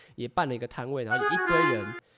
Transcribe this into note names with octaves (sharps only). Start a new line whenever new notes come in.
F#5
G#4
G#5
F#4
F4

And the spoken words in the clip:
也办了一个摊位，然后有一堆人、